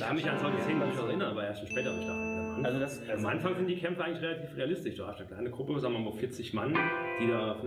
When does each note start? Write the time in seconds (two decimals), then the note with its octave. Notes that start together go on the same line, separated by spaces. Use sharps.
0.24 G3 A3 F4 A4
1.70 A3 E7
2.91 A#2
6.75 F4 G4 B4 C5 E5 G5